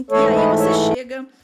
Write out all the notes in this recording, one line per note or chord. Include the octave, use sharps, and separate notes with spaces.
G#2 E3 A3 A4 C#5
B4 D#5
C#5 E5